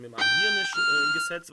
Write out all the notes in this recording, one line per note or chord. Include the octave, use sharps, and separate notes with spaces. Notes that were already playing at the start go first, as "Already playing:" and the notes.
G5
F6